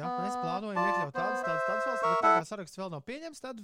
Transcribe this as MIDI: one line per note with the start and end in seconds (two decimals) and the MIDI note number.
0.03 0.57 59
0.76 1.03 65
0.76 1.03 74
0.76 1.03 81
1.15 1.42 59
1.15 1.42 72
1.43 2.02 72
1.43 2.02 76
2.03 2.20 70
2.03 2.20 76
2.03 2.20 85
2.23 2.39 64
2.23 2.39 69
2.23 2.39 76
2.23 2.39 78